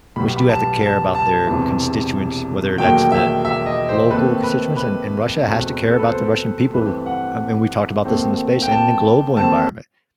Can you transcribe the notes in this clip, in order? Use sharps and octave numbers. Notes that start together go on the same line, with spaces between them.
B1 A2 G3 B3 B5
B5
A5
A5
A5
E1 E2 C3 E3
E1 D#2 D#3 F#3 A3 G5
E5
E5
D#5
C5
D#2 D#3 A3 C4 B4
B4
B4
E2 B2 A3 C4
A4
B4
C5
G2 E3 A3 C4 B4
F#5
D#2 D#3 A3 C4
G5
A5
D#2 D#3 A3 C4 A5